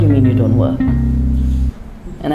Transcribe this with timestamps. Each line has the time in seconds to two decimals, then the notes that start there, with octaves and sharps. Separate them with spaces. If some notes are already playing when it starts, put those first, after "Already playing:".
Already playing: G#1 G#2
0.10 C#4
0.24 C4
0.80 C4
0.87 C2 C3 A#3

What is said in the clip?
do you mean you don't work? and